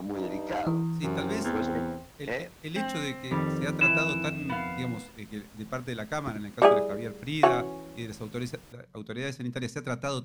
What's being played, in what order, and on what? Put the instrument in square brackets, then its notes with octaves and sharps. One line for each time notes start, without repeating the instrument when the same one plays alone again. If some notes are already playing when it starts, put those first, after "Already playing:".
[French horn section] G2 D#4
[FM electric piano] E3
[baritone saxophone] F#2 [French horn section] C3 C4
[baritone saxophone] E2
[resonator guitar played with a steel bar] C4
[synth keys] F2 D#3 [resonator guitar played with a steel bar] G3
[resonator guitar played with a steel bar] E3 [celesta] E7
[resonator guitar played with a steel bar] B3 F5
[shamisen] G3 E4 G#4
E3 C#4 F#4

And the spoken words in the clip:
muy delicado. Sí, tal vez... ¿Eh? El, hecho de que se ha tratado tan, digamos, eh, que de parte de la Cámara, en el caso de Javier Prida y de las autoridades, sanitarias, se ha tratado